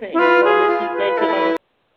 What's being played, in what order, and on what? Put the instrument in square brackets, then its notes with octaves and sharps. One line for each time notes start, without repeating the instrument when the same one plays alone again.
[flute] E4
[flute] F4 [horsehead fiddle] B4
[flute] G#4
[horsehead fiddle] F4
[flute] B4
[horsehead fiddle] E4 [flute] A4
[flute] A4
B4